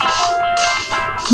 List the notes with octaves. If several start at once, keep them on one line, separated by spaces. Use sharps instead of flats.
F5